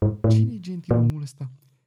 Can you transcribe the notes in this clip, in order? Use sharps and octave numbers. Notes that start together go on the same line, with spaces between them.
G#2
A2
A#2